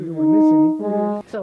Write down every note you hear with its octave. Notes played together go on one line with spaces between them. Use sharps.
D#4
G#3